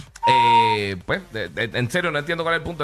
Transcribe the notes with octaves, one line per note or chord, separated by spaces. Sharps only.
A#5